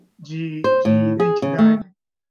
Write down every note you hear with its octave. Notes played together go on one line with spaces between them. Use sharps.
C5
A2
G#4
C#3
A3